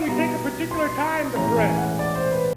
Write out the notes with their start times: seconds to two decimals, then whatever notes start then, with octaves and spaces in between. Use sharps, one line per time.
0.07 B2 G3 B3 A#5
0.71 C6
1.35 A2 E3 G#3 C#4 E4 A#5
1.57 G#5
1.78 F#5
1.99 D5
2.15 C5
2.32 B4